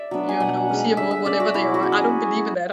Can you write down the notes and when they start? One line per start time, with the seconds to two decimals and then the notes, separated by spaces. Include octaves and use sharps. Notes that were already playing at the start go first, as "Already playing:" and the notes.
Already playing: D5 E5
0.11 F#3 B3 D4
0.29 G#5
0.40 B2 F#5
0.69 G#3 C#4
0.97 D3 E5
1.11 E5
1.25 G#3 C#4 D5
1.40 F#4
1.54 B2 E4
1.74 F#4
1.83 F#3 C#4
1.92 G#4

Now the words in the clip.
you know CMO, whatever they are. I don't believe in that.